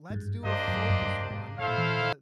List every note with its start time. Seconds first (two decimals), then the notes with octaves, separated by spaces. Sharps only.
0.10 G#2
0.16 G2
0.44 G2 A#3 D4 G4 C5 D#5
0.68 F#2
0.74 G2
0.90 F#2
1.01 G2
1.31 G#2
1.59 A2 E4 A4 C5 F5
1.68 A#2
1.78 E3